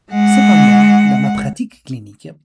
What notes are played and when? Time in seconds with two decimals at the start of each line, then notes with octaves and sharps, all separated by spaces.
0.10 G#3 F#5